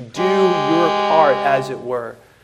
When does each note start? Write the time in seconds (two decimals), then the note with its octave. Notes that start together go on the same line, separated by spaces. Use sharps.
0.16 G#3 G4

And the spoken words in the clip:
do your part, as it were,